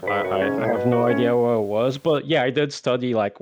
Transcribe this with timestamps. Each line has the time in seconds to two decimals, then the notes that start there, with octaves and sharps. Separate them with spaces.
0.02 F#2
0.07 G#2 B4
0.24 F#2 F#4
0.42 G#2 C#4
0.58 A2 G#3
0.75 B2 B4
0.92 F#4
0.98 A2
1.10 C#4